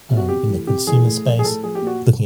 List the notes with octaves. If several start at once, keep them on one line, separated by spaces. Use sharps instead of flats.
G3 B3
F#4
C3 G4
E3 A3
C3 G4
E3 A3 G#4
A2
F3 A3
G#4
A2 A4
F3 A3 G#4
G4
A#2 F#4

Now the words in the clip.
um, in the consumer space, looking